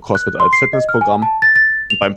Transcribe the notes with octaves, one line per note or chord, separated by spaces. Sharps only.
F#6
C6
C7
D#5
F6
G#5
A5
A6
A6
F7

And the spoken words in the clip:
CrossFit als Fitnessprogramm. Und beim